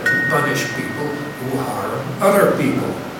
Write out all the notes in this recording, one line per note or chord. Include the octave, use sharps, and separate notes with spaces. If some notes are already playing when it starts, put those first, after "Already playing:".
F#6 A#6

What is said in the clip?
to punish people who harm other people,